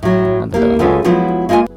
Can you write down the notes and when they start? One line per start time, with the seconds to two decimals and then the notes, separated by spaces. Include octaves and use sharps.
0.03 A2 F#3
0.54 A#3 E4 G4
0.79 C#3 F#3 G#3 F4 A4 B4
1.04 F3 F#3 G#3 B3 E4 F4
1.49 G#3 A#3 F4 F#5 G#5